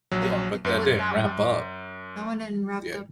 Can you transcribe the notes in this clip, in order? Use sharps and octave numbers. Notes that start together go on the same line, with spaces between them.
A#1 F#3
F#2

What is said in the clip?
I yeah, but that didn't that wrap one. up. That one didn't wrap Yeah, up.